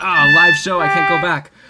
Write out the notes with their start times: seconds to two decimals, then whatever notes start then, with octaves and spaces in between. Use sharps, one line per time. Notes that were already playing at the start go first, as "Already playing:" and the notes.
0.14 A5
0.80 G4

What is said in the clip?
Oh, live show. I can't go back.